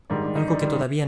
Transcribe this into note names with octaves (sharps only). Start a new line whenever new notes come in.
G#2 D#3 G3 D4
D4
D#4
D4
D#3 G3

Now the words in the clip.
algo que todavía